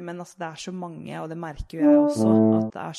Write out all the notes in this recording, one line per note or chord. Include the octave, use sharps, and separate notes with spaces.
D4
A2